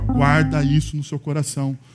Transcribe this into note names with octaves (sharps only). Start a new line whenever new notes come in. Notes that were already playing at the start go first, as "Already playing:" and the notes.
Already playing: G#1 G#2
C4
B3
B3
G#1 C4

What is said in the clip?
Guarda isso no seu coração.